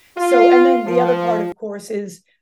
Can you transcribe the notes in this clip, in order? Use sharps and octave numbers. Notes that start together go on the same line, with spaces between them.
F4
F3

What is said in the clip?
So and then the other part of course is